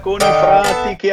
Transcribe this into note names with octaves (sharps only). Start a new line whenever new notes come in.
D3 D#3 D#4 G5
B3 A4 E5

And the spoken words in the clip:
con i frati che